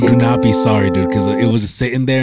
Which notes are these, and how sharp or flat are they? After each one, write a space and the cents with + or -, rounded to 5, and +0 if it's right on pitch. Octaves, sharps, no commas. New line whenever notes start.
C4 -5 A4 +0